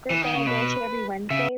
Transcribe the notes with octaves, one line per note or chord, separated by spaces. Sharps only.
E3
D#3
C#3
B2 B4
C#3 E5